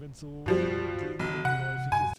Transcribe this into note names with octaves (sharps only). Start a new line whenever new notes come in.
F#2 B2 F3 G3
B1 E3
C3 F#5
F#2 G#5